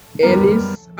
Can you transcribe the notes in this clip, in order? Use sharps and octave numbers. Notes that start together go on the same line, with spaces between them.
F#2 D#3 G3 B3 A#4